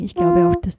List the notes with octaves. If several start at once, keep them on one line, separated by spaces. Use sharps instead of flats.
F4